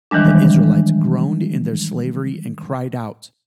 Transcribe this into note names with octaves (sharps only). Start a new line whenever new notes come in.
D#3 E3 G3 G#3 D4